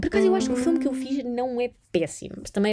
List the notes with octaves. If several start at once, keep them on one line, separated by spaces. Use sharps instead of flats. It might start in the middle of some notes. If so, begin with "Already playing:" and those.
A3
C4
B3
C4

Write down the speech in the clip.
Por acaso, eu acho que o filme que eu fiz não é péssimo, mas também